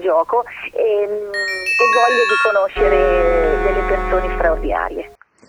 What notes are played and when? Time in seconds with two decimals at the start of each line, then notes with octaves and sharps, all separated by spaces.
1.34 A#6
1.48 D7
1.66 E7
1.79 C#6
1.93 G#6
2.10 A6
2.29 F6
2.77 D#1 G#2 F#3 G#4 F5